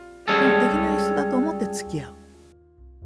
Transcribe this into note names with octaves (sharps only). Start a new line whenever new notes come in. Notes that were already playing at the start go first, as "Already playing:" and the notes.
G3 G#3 C#4 G#4 A4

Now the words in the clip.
このできない人だと思って付き合う。